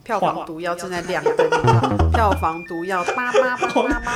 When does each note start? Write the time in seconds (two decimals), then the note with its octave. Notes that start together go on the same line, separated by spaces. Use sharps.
1.64 B2
1.73 A#2
1.82 C3
1.91 G#2
2.00 E2